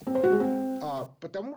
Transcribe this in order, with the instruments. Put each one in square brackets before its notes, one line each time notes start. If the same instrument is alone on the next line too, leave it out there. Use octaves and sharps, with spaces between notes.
[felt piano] C4
C5
F#4
G#3
C4